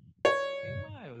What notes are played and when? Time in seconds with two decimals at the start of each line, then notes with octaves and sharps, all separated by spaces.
0.25 C#5